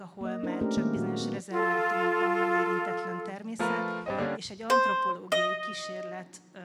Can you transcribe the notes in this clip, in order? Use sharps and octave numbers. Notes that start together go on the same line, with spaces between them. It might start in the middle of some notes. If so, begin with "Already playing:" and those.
A#3 D#5
C#4 D4 E4 A#4 C5
A3 A#3 C#4 G4 A#4
D#3 G#3 A#3
A#2 F#4
B3
F4 A4
F3 A3 F4 A#4 B4
G2 C4 D#5
D3 G3 A#3 C#4 D4
C5
D#5